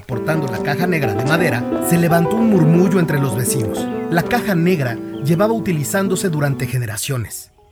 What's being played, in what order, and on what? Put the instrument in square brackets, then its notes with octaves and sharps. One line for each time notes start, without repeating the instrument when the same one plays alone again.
[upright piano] A2 G3
E3 F#3
B2 G3
A3
A2 G4
E4
E3 D4
B3
B2 B3
C4
E4
F#4
A2 F#4
G4
E3
B4
A2 C4
B3
E3 A3
G3
B2 G3
F#3
A2 G3
A3
E3
C4
B2 B3
A3
B2 G3
A2
E3
A2
E3
A2
E3
B2 A3
B2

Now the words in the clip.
portando la caja negra de madera, se levantó un murmullo entre los vecinos. La caja negra llevaba utilizándose durante generaciones.